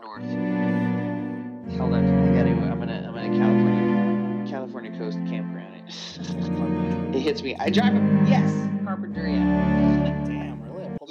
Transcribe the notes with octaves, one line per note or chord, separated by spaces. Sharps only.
A#2 F#3 B3 D4
E2 C#3 F#3 A#3
B2 G#3 B3 D4 F4
F3 A3 C4
F2 D3 F#3 A#3 D#4
G#2 D#3 G3 C4
D2 D3 F#3 A3 D4
D#2 D3 F#3 A#3